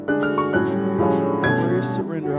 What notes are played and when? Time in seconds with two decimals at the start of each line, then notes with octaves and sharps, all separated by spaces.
0.08 D3 G#3 D4 F#6
0.23 F6
0.38 C#6
0.53 A2 F#3 C#4 F#6
0.98 A2 F3 G#3 C#4
1.44 B2 A3 C#4 G#6